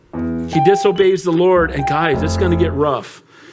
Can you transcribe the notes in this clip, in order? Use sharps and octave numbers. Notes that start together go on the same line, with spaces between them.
E2
G5
F#7
C2
G5
F1